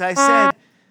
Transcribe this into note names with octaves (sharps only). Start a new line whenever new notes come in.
C#4